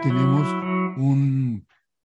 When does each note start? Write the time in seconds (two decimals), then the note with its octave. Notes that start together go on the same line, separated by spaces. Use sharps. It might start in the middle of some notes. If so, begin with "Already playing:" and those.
Already playing: E4
0.10 F#3
0.37 E4
0.62 F#3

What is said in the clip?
tenemos un,